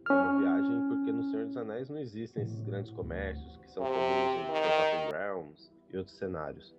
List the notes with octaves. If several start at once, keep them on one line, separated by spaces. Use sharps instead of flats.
C#4 F6
A2
D2
C3
D#3